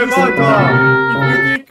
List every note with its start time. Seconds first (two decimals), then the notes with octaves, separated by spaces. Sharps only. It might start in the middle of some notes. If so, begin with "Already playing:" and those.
Already playing: B4
0.16 F#3
0.37 C#3 B4
0.48 C#3 A#4
0.58 B2 A4
0.69 C3 A#4
0.79 C3
1.15 C#3
1.22 C3 A4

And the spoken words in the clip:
del- Martha! If you think